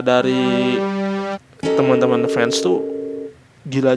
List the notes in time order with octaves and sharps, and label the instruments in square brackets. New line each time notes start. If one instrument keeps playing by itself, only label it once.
[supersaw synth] G3
[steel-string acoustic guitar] C#4 F#4 G4 A4 A#4 D#5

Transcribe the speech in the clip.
dari teman-teman fans tuh gila